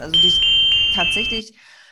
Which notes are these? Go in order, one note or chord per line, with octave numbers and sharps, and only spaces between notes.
G7
F7
F7
E7